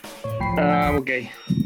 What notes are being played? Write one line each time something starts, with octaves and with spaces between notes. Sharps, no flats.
A2 C#5
C#2 A2 F3 G5 B5 C7
F3
G#5 G6
G#1 E2 D#6 B6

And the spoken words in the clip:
Ah, ok.